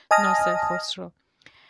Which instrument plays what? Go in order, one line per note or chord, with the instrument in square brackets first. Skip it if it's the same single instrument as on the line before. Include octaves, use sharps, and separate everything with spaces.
[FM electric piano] D#5 G#5 A5 D#6 F6 A#6